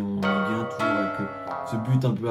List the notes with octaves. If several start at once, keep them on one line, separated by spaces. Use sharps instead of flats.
C#2 D#3 C#4 F#5
C#4 D4 E5
F2 C#3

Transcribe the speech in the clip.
en Ligue 1 toujours avec euh, ce but un peu